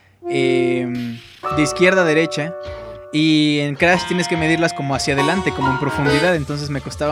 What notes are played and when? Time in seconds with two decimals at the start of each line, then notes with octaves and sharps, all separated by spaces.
0.24 F4
1.43 F#4 D5 E6
3.93 F3 A#5 F#7
5.18 F#4 A#5
5.61 A#5 B5 F6
5.89 G#2
6.05 B3 D#4 A4 F#6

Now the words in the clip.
eh, de izquierda a derecha. Y en Crash tienes que medirlas como hacia adelante, como en profundidad, entonces me costaba